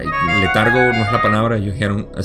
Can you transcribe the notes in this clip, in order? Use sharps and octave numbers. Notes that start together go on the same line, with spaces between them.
D#5
C#5
F5
F#5
F#5
G#5
F#5
F5
D#5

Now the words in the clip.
Letargo no es la palabra, ellos dijeron